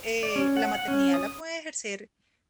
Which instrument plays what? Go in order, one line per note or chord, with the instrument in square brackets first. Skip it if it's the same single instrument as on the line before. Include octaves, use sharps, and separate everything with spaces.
[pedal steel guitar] D5
C#4
F#5
F#5
C#4
D#6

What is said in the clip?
eh, la maternidad la puede ejercer